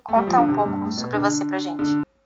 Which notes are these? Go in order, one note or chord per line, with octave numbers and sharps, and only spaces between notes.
A3
G3
F3
D3
C3
G2
A2
B2
D3
D3